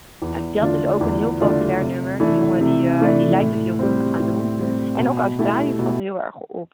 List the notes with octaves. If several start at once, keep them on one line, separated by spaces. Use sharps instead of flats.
E2
D3 A3 D4 F4
E2
D3 A3 D4 F4
C3
E3 A3 D4
C3
E3 A3 D4
A2
G3 C4
A2
G3 C4
B2
A3 E4 G4
B2